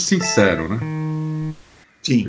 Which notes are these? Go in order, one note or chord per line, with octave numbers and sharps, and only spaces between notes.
A4 E5 A5
D#3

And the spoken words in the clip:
sincero, né? Sim.